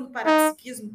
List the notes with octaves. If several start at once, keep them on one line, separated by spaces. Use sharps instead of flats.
D#4